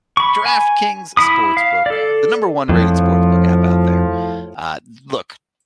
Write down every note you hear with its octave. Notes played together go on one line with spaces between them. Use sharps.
B5 C#6
G#5
E4 B5 D#6
F5
A4 D5
F2 A2 F3